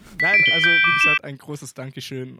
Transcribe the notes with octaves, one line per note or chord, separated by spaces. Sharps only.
B6
D7
G7
G6
D6
E7